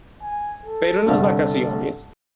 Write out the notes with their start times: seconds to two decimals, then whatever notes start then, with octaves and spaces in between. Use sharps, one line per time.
0.23 G#5
0.65 A4
1.06 G1 C2 G2